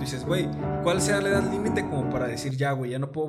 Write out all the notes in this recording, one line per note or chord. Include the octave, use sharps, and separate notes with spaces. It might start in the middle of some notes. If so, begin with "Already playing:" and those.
Already playing: D2 D3 A3
D2 D3 A3
D2 D3 G3 D4
D2 D3 G3 D4
F#1 F#2 D3 F#3 A#3
F#1 F#2 D3 F#3 A#3
D3 A3 D4 F#4